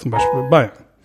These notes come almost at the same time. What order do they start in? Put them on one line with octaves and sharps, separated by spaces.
A#5 G#5 B4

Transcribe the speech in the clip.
Zum Beispiel Bayern.